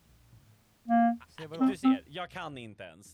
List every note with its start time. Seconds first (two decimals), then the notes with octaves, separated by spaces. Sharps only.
0.88 A#3
1.60 C4
1.84 C4